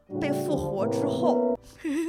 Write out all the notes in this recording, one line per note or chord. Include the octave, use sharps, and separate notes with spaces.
A2 C#3 G3 D4 F#4
D3 F3 G3
A2 C3 E3 A3 A#3
A#3 B3 C#4 E4 A#4 B4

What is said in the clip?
被复活之后。